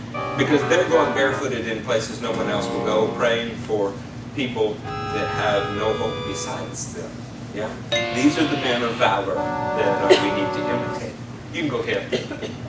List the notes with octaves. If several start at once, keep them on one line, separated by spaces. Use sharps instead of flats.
G#2 B2 C#4 G4 D5 D#5
G2 F3 B3
G3 A3 B3 D4 F#4 G4
A3 B3 D4 E4 G4 B4
G3 D4
C#3 F3 G3 D#4
A#2 C#3 G3
G#1 D2 G#4 G5 E6
B4 D6
F3 F4 F#4 D5 C7
F#3 D4